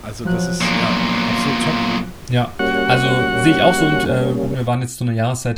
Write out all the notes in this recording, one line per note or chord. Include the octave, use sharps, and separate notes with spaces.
F3 F#3 F#6
B1 A#2
G3 A#3 C#4 F#4 F#5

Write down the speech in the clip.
Also das ist ja absolut top. Ja, also sehe ich auch so und äh, gut, wir waren jetzt zu einer Jahreszeit,